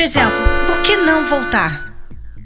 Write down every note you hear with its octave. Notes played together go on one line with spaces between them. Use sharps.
C#4 D4 F4 A4 B4 F#6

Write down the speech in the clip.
exemplo, por que não voltar?